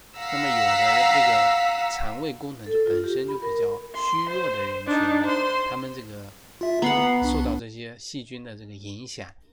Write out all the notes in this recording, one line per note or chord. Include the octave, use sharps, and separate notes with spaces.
F5 F#5 A#5 E6 B6
A4
F4
G4
B5
A#4
C6
C5
D4 D#4
C5 C6
F4 E5
B3 F#5 A#5 C7
C2 D4